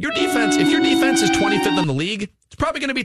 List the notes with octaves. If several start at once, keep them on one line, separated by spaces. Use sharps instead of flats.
E5
D4 F#4 F#5
C#4 E4
G5
F#5
G5
D4 F#4 A#5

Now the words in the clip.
Your defense, if your defense is 25th in the league, it's probably going to be